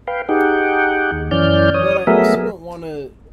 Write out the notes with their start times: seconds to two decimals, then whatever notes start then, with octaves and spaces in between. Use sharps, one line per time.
0.07 B4 F5 G5
0.29 D#4 G4 G#4 F#5 G5
1.12 D#2
1.31 F#2 E3 C#4 D5 F6 G6
1.74 C#5 D#6
2.07 F#3 A3 B3 G#4 A#4 E5